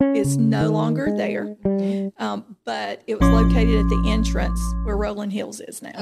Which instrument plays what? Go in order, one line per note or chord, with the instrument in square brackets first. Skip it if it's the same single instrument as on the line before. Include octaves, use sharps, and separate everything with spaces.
[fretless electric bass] C#4
C#3
D#3
G#3
G3
[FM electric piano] A1 F3 C#4 C6 D6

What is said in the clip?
It's no longer there, um, but it was located at the entrance where Rolling Hills is now.